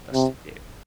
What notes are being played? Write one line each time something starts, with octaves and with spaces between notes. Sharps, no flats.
C3